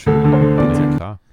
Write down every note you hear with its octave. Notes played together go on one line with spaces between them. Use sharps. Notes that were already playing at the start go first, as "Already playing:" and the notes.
D2 A4
D3
C5
D3
E2 D5
D3